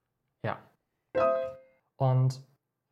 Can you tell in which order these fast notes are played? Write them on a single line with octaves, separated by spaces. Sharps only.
C5 E5 D#6